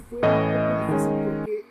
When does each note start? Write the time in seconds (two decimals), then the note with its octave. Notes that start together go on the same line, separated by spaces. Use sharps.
0.23 A2 E3 A3 C#4 D#5
0.89 D#3 G#3 C#4